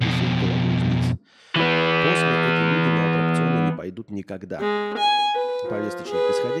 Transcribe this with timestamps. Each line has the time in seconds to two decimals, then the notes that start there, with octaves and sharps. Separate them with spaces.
0.01 F2 B2
1.56 E3 B3
4.60 G#3
4.98 G#5
5.35 B4
5.66 F3
6.09 G#4 B4